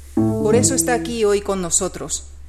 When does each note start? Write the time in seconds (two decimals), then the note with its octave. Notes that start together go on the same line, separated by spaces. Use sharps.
0.17 A2
0.29 A3
0.40 D3
0.52 G#2
0.64 E3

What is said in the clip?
Por eso está aquí hoy con nosotros,